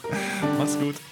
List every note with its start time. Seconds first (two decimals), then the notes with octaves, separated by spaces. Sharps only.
0.04 A#4
0.16 G3 G4
0.42 D3 D4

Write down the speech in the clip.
Mach's gut.